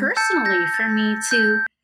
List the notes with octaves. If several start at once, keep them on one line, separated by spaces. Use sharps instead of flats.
A5 E6 G6 A6 C#7
G6 A#6
A6
G6